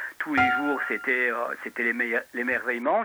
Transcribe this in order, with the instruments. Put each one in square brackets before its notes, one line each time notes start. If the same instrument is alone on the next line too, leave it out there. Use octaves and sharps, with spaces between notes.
[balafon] F#5 [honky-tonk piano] F6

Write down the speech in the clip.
Tous les jours, c'était euh, c'était l'émerveillement.